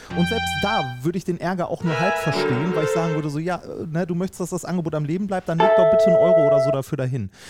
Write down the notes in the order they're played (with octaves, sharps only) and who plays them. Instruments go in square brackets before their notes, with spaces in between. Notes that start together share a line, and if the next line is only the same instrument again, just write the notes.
[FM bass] F2 [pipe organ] G5
[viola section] A#4 B4 E5 G#5
D3 F#3 G3 A#4
A4 A#4 C5
[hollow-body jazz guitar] A4 [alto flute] E5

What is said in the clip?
Und selbst da würde ich den Ärger auch nur halb verstehen, weil ich sagen würde, so, ja, äh, ne, du möchtest, dass das Angebot am Leben bleibt, dann leg doch bitte einen Euro oder so dafür dahin.